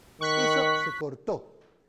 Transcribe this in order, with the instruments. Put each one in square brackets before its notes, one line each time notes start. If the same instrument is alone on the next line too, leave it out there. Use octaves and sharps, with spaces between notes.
[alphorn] D#3 [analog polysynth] C#6 F#6 B6